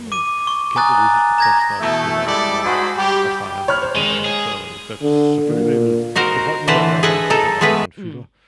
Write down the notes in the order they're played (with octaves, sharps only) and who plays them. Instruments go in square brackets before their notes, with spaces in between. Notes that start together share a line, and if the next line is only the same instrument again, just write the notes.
[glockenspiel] D6 D#7
C#6
G#5 A#5 D#6 F#6 A6
A#5 G#6 A#6
[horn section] B2 E3 A3
G3 G#3 E4 A4 D5
G#2 F#4 G#4 C5 B5
G3 G4
[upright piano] C#5 B5 F6
C5
[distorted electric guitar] D#3 [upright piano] G#3 D#7
[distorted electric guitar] G#4
[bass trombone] D3
A#2
[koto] D#4 F#4 A#4 C5
D3 E3 B4 C5 F#5 A5
G#4 A4 B4 D#5 E5 F#5
D#4 A4
G#3 A3 B3 G#4 B4